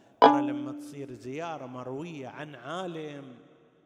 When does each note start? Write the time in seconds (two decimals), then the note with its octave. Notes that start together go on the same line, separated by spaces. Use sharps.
0.22 D4 G#5 B5